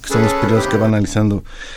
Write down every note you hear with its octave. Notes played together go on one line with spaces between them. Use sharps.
C#4 G#4 A4 B4
D#2 C3 G4 B4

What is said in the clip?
que son los periodos que va analizando